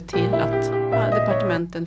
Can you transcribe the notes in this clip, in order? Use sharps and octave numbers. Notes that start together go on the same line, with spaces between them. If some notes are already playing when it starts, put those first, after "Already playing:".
A#2 G4
E4
G4
G4
A#2 E5
D#5
C#5